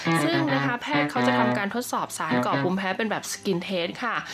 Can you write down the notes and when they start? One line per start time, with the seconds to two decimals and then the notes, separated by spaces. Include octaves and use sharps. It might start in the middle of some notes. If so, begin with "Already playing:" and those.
0.07 E3
0.18 D3
0.34 C#3
0.49 C#3
0.94 D3
1.17 B2
2.31 B2
2.53 C#3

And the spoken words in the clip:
ซึ่งนะคะแพทย์เขาจะทำการทดสอบสารก่อภูมิแพ้เป็นแบบ skin test ค่ะ